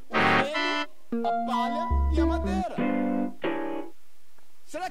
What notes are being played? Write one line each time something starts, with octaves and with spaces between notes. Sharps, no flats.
A2 D#3 F#3 C4 D#4 G4
D4 E5 B5 C6
A#3
F5
B5
C#2
E4
G3
G3 B3 D4 F4 C5
D4 E4 G4 G#4 A#4 C#5